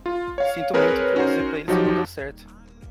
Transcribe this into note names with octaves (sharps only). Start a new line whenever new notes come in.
F4
C#5 F5
C4 G#4 A#4 B4 C#5
C#4 D#4 F#4 A#4 C5
F3 F#3 D#4 F#4 G4